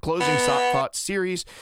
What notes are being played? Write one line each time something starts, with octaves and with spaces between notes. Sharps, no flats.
B3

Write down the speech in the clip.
closing thought series.